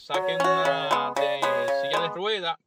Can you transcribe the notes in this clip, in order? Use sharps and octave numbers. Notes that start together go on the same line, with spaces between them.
F#3 C#5
C#4 F#4
C#3
G#3 B3
C#3 D5
G#3 B3 C#5
C#3
G#3 B3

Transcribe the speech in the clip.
saquen una de silla de ruedas